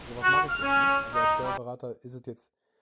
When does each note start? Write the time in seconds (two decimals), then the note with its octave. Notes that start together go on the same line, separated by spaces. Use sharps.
0.23 F#4
0.49 F6
0.62 C#4
1.14 D#4
1.43 G3